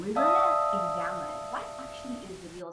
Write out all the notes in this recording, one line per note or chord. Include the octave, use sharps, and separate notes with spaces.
D5 E5 F5 A5 D#6 E6